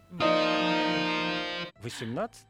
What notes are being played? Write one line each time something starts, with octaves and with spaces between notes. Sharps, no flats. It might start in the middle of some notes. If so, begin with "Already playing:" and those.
A#3 D#4 F4 C5 D5 D#5 D#6